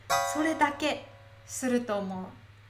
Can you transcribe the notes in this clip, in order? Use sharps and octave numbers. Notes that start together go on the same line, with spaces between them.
C#5 F5 G5 B5 D#6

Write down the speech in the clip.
それだけすると思う。